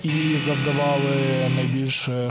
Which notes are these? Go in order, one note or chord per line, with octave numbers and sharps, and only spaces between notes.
E3 D4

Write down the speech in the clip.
і завдавали найбільше